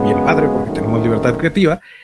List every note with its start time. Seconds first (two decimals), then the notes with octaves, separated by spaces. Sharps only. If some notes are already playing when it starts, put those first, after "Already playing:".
Already playing: F#2 C#3 G#3 B3
0.63 G#1 F#2 D#3 A3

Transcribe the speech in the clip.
bien padre porque tenemos libertad creativa,